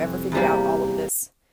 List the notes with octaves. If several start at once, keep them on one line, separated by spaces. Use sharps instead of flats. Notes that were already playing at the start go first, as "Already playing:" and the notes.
Already playing: F2 C3 E3 G3
E2 C3 E3 G3 A#3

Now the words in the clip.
ever figured out all of this